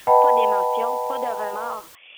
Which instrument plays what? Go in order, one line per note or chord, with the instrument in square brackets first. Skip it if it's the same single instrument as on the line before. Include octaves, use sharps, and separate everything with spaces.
[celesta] B4 D#5 F#5 G5 A5 B5